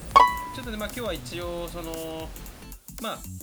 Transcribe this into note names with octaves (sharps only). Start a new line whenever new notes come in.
B5 C#6